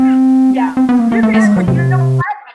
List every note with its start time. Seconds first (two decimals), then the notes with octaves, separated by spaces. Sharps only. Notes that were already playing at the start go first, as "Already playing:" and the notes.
Already playing: C4
0.77 C4
0.89 B3
1.00 A#3
1.12 A#3
1.23 A3
1.34 A3
1.45 G#3
1.56 F#3
1.68 C3